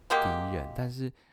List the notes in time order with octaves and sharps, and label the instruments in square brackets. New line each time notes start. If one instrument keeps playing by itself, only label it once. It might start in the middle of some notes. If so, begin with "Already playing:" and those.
[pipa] F#3 G#3 A#3 G4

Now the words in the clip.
敌人，但是